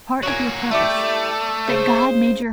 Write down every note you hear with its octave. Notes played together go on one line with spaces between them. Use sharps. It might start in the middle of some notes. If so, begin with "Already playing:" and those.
A#3 F#4 C#5 G#5
A3 E4 G4 D5
C#3 C5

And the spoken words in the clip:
part of your purpose. That God made your